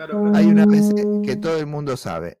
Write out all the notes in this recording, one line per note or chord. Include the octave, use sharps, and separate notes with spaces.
G#3